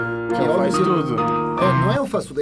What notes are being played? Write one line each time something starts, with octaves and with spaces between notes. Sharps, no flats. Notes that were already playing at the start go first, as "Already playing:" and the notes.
Already playing: A#2 F6
F3 A#3 F4
D#3 D#6
A#3 F4 D#6
D6
C3 C6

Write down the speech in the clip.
Que ela óbvio faz que ele- tudo. é, não é o faz tudo.